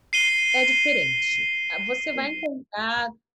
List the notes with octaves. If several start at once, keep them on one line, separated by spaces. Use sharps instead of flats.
C7 D#7 G7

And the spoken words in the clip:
É diferente. Você vai encontrar